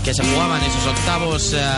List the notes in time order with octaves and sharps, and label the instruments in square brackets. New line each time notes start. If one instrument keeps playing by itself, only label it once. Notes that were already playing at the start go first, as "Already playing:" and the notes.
[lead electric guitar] A#3 [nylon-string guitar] C4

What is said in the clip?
que se jugaban esos octavos eh,